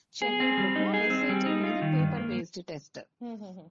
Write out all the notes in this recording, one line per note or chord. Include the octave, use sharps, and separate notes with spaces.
G#4
C4
G3
D#4
G#4
C4
G3
D#4
F4
D#3
G2
A#3